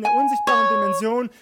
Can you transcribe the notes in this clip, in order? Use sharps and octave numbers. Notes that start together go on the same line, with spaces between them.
G#5
C#5